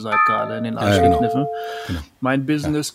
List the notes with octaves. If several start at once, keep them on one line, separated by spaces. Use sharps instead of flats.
A5 D#6 E6 A6 D7
D#5
A4 F5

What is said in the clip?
seid gerade in den Arsch ja, genau. genau. Mein Business ja.